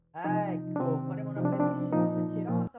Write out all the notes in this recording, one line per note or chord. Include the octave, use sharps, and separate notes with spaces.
C3 F3 D#4
D4
C3 D#3 C4
C3 F3 D#4
D4
C4
D4
A#2 F3 D#4
A#2 F3 F4